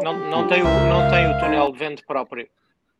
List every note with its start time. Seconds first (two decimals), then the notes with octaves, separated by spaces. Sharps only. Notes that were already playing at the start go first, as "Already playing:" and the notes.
0.09 G4
0.38 F3 G3 G4
0.64 C#2 A#4 C5 E5
0.99 F5
1.42 D#4 C5 G#5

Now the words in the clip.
Não, porque... não, tem, o, não tem o túnel de vento próprio.